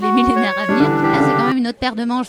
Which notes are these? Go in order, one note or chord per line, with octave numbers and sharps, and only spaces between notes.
F#4
C#5
G3 D4
D3
E3
E3 G4
C#3
D3